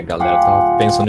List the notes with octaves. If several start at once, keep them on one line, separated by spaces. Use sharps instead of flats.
F4 G4 G#4 F#5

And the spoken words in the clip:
galera tava pensando